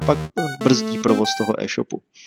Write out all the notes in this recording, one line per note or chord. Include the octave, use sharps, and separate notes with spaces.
D#2
F#5
A3
C4
G5